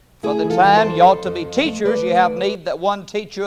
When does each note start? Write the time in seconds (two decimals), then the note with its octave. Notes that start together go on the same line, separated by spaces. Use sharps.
0.23 A3 E4 G#4
0.44 E3
0.50 F4 A4
0.64 E3
0.77 A4 C5
0.84 F2
1.04 F2
1.25 F2
1.45 F2
1.65 A3
1.85 A3 B4 D5
2.05 D2
2.25 D2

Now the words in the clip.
for the time you ought to be teachers, you have need that one teach you